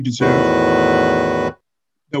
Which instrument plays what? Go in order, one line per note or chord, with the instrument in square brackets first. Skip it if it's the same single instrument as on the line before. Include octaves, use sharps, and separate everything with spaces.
[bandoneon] E2 A2 D#3 F#4 B4